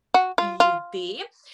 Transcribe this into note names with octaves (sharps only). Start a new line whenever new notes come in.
F#4
F4
F4